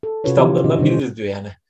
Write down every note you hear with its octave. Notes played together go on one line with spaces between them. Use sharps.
A4
C3 C#4 F4 F#4 B4 C#5
D3 E3 F3 B3 F4 G4
A#2 D3 F#4 D#5
C3 D#3 G3 C#4 C5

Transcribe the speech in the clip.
kitaplarından biridir diyor yani.